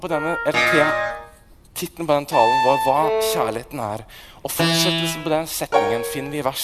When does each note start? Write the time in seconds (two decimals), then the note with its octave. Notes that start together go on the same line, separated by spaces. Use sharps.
0.10 A#4
0.54 A#2 D#5
2.33 A5
2.99 A3
4.59 E3
5.72 A#4 C#5 G5